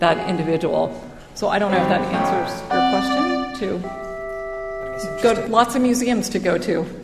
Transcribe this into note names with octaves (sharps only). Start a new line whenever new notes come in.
F#4 G#4
G#1 F#3 G3 C4
A1 B2 A3 C#4 G5
C4 D5 F#5
G4 E5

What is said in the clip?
that individual. So I don't know if that answers your question. To go to lots of museums to go to,